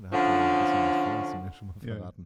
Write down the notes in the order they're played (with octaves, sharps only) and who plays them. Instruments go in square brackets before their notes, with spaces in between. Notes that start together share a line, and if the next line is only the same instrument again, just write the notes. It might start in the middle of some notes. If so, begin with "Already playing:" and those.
[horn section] D3 F3 C#4